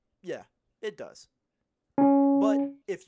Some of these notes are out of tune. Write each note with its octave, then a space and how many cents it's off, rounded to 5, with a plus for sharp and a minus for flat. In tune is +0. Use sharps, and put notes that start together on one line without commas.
C#4 +5